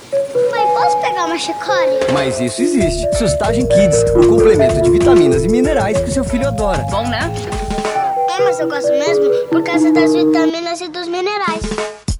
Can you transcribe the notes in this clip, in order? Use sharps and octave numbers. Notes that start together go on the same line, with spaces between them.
C#5
B4
G#5
G#5
G#5
B4
G#5
C5
A4
E5
E5
F4
E5
D5
D5
A#4
D5
A#4
F4
A4
E5
F4
F4
A4
A4
C#5
C#5
C#5
F5
G#5
F5
G5
G#4
G5
D#5
G5
B4
B4
E4
D5
G#4
B4
E4
D#4
A#4
D#4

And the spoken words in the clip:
Mãe, posso pegar uma chicória? Mas isso existe. Sustagem Kids, o complemento de vitaminas e minerais que o seu filho adora. Bom, né? É, mas eu gosto mesmo por causa das vitaminas e dos minerais.